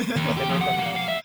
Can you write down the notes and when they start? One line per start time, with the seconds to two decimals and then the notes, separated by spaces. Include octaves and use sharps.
0.16 D#2
0.37 G4
0.49 F2
0.61 F#5
0.79 A#3
0.96 F5
1.08 E5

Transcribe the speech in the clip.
Berarti nonton kan?